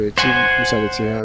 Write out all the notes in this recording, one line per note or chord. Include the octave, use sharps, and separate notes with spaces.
C5 F#5 G#5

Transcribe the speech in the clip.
يتم مساعدتها